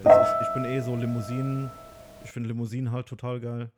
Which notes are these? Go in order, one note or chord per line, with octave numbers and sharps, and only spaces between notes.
D#5
E5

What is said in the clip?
das ja. ist, ich bin eh so Limousinen, ich finde Limousinen halt total geil.